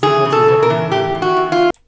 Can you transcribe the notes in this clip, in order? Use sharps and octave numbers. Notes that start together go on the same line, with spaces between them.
E2 G#4
C#3
A4
C#3
A#4
E3
E3 G4
E2
F#4
E2
F4